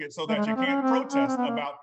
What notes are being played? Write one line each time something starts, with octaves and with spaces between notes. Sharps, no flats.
A3
G#3
A3
C4
C#4
C4
C#4
C4
B3
A#3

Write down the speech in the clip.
it so that you can't protest about